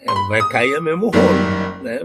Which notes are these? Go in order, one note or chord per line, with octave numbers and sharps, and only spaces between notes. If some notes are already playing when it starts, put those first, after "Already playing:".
C6
B5
D#6
F#1 F#2 D#3 G3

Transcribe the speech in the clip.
É, vai cair o mesmo rolo. Né?